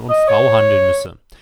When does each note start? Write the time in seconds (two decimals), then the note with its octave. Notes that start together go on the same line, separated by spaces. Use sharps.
0.10 D#5
0.28 C#5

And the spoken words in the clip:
und Frau handeln müsse.